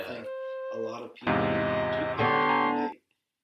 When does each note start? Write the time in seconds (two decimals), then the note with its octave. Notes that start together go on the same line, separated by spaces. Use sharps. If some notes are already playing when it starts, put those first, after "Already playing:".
0.23 C5
1.27 E2 G#2 C3 F4 D#5
2.19 D3 B3 G4 C#5 A5 C6
2.49 G#5 A#5